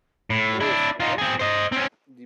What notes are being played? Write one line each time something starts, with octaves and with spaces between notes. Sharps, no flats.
A2
D4 E4
D#4 F4
C4 G#4
C5 D#5
C4 C#4